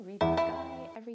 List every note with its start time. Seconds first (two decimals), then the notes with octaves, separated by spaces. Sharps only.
0.21 E2 E4
0.37 E4